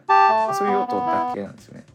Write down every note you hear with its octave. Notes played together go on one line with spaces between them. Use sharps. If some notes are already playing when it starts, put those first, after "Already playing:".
G4 A5
A3
G4
B3
B3
E4